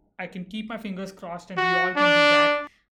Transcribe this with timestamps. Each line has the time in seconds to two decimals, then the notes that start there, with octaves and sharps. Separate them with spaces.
1.57 F#4
1.97 D4